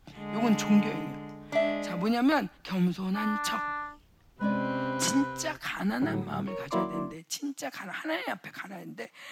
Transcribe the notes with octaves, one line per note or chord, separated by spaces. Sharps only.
D3 G#3
G#3 D4 E5
D4
C3 G#3 C4 C#4 B4 D5
A2 D3 F#3 G3
A#4 C#5
F#3 A#3 E4 D5 C6 D6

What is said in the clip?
요건 종교형이에요. 자, 뭐냐면 겸손한 척. 진짜 가난한 마음을 가져야 되는데 진짜 가난 하나님 앞에 가난한데